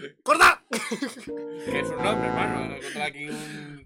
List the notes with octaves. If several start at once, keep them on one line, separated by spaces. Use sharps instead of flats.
D4 A#4
A1 C4 B4 C5
A1 B2